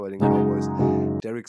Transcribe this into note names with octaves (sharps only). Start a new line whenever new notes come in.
F#2 C#3 G#3 D#4 F#4
F#2 C#3 G#3 D#4 F#4